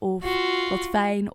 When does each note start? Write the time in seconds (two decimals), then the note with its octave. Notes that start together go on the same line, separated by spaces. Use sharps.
0.23 F4 F#4